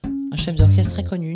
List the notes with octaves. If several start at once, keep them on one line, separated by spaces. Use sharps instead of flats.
C#4
D#3
G2
F2